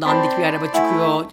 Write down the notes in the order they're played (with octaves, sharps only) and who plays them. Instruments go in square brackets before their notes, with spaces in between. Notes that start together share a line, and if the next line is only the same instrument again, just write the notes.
[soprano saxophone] C4 [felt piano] C5 A5 B5 [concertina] D5
[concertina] A3 [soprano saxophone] E4 [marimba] E5 F#5 G#5